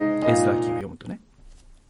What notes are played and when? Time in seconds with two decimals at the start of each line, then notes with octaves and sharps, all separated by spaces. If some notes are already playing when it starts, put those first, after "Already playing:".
Already playing: G#3 D#4 D#5
0.22 D#5
0.27 A#2 F5